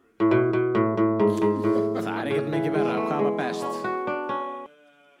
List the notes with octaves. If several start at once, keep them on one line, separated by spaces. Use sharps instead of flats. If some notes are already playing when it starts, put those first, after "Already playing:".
A2
B2
B2
A2
A2
G#2
G#2
A2
C#3
E3
G#3
B3
A3
G#3
B3
C#4
F#4
D4
C#4